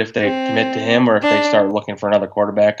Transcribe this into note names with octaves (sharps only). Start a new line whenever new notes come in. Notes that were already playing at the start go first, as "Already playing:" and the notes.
C4
D4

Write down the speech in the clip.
If they commit to him, or if they start looking for another quarterback.